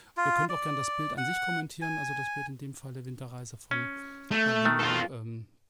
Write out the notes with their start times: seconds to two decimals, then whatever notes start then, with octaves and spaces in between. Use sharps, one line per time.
0.17 F4
0.49 D5
1.18 F#5
1.82 G#5
3.71 C#4
4.31 A3
4.65 D#3 A3
4.79 F4 A4